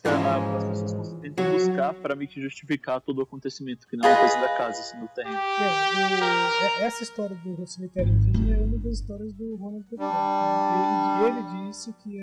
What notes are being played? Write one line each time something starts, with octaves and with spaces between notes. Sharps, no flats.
G#2 E3 F3 G#3 C#4
F#3 F#4 C#5
F4 G#4 B4 D#5
G4
A#4
G#1
G1
G3 D4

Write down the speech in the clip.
que a, a, as pessoas tentam buscar para meio que justificar todo o acontecimento, que não é uma coisa da casa, assim, do terreno. É, o, é, essa história do cemitério indígena é uma das histórias do Ronald Pepper. Ele, ele disse que